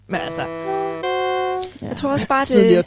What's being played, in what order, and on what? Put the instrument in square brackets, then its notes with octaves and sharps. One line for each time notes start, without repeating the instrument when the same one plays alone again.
[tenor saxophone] E3
[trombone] G4
[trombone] F#4 [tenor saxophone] C5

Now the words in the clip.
Men altså, Jeg tror også bare, tidligere det...